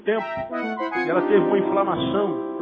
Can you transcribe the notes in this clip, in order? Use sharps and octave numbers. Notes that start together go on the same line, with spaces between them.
E5 G5 A#5
B3 E4 D#5 F#5
A3 F#5
E4 C5 F#5 B5 C6
F#5 G#5 D#6 G#6 C7 C#7
D4 D#4 F4 G4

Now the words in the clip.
tempo. E ela teve uma inflamação,